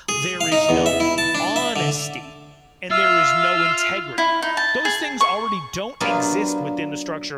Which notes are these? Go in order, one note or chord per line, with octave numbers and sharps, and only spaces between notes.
G#4
F5
D#4
E2
E5
E4
A5
D4
E5
D3
F4 E5 E6 F6
E4
D#4
A5
G#4
C#6
F#3 A#3 B3 D4 F4 G4